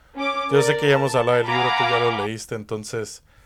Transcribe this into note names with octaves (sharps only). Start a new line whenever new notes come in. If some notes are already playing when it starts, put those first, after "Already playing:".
C#4 D6
A#4 D5
A5
F5 F#5 G#5 A#5 B5 D6